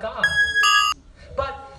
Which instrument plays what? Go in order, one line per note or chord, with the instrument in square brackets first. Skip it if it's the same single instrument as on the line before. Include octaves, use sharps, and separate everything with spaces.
[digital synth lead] G#6
[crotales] D6 D#6 F7